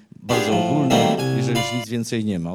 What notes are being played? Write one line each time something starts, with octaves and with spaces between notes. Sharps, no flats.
B3 D4 F4 G4 G#4
A2 F3
D#3 F#3 G3 A3 A#3 C4
C2 G#5
F4 D5 F5 B5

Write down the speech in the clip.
bardzo ogólne i że już nic więcej nie ma.